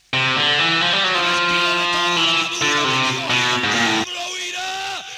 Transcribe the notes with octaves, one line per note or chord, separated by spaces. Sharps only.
C3
D3
E3
F3
G3
F#3
F3
E3
D3
C3
B2
G#2
A#2
A2